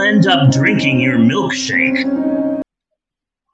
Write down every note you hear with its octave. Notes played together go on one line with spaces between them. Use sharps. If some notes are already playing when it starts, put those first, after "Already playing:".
Already playing: C4
C#4
C4
C#4
D#4
D#4
C#4
C#4
C4
C#4
C4
C#4
C#4
D#4
C#4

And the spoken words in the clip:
end up drinking your milkshake.